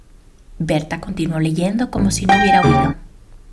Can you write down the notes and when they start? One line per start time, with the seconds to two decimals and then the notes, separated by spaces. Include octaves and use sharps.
1.96 A1
2.29 G5 A#6
2.63 D#2 C#3 D6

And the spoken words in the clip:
Berta continuó leyendo como si no hubiera oído.